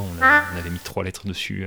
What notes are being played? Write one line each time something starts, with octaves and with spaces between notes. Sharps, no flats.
C4
D4